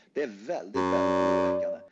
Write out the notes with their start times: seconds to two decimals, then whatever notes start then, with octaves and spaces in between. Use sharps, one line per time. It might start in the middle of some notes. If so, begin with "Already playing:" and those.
0.76 F#2
0.91 D5